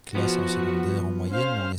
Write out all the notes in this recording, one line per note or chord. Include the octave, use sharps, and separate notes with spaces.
F3 B3 F#4
C#4 C5 F5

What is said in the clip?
classes en secondaire en moyenne, mais on est